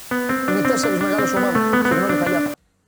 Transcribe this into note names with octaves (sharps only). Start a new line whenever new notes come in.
B3
C4
D4
C4
D4
D4
C4
B3
A3
B3
B3
C4
D4
D4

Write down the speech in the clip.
Είναι τέσσερις μεγάλες ομάδες. Συγγνώμη Χαλιάπα.